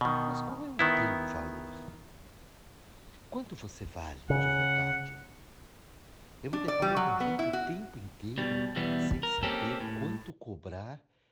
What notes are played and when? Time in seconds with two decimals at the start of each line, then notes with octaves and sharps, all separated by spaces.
0.01 B2 D#3
0.79 D#3 B3 E4
4.30 C#3 F#5
6.53 D4
6.68 D5
6.82 G3
6.97 F#3
7.20 B3
7.39 E4
7.53 F#4
8.38 B2 G3
8.76 E2 B2 E3 G3 B3
9.23 A#4
9.43 A#3 C4 C#4 G4 A4
9.80 A2